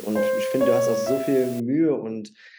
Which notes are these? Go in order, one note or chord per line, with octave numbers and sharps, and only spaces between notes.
C5
C#5
E5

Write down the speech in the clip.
Und ich finde, du hast auch so viel Mühe und